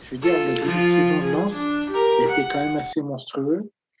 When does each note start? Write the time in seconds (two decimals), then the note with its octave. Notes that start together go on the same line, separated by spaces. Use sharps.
0.23 F4 A4
0.64 F3 F4
1.24 G#4
1.54 D4
1.90 G4 A#4
2.29 F#5